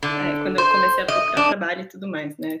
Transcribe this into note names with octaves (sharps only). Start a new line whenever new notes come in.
D3
C5
D#5
D4